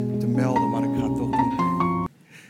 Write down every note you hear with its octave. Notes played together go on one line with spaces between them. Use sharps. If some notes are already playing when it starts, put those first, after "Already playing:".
Already playing: B2 G#3
G#3
C#4
C#4 A#5
C#4
C2
C#4
A5
C4 A#5
F3 C6
F3 C#6